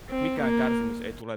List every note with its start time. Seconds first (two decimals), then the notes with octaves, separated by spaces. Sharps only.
0.10 C4
0.40 A#3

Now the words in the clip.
mikään kärsimys ei tule